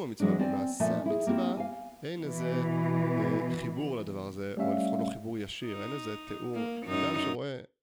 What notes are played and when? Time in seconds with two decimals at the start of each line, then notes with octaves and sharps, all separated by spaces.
0.20 E3 F#3 G#3 C4 D4
0.39 C4 D5 G#5
0.80 A#2 F3 A3 D5 E5 G#5
1.06 E4 G#4
1.27 A#3 C4 E4 G4
1.57 F5 G#5
2.21 B2 E3
4.57 G3 A3 C#4 E5 F5
5.64 D#4
6.54 A#3
6.86 F#2 D#4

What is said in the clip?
המצווה, במעשה המצווה, אין איזה חיבור לדבר הזה, או לפחות לא חיבור ישיר, אין איזה תיאור. אדם שרואה